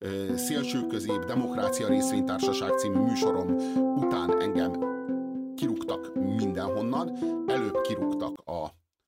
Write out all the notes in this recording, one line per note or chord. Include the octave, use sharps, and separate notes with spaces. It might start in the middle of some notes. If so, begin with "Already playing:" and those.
B4
B3
B3
E4
B4
B3
C5
C4
C4
G4
C5
C4
A4
C4
C4
F4
A4
C4
B4
C4
C4
E4
B4
C4
G4
C5
B3
E4
G4
C5
D4